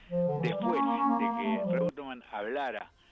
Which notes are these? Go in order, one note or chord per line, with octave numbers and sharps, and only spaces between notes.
F3
D3
E3
G3
A#3
C#4
A#3
C#4
A#3
A#3
A#3
A3
G3
F3